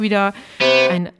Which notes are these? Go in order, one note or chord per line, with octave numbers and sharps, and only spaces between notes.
C3 B3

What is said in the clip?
wieder ein